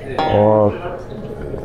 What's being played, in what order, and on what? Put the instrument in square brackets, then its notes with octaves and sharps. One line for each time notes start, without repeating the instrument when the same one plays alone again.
[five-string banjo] D#3